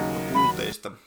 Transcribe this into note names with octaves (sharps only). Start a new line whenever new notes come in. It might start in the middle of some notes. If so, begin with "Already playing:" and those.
Already playing: D#2 C#3 F#3 A#3 D#4
D#2 D#3 F#3 B5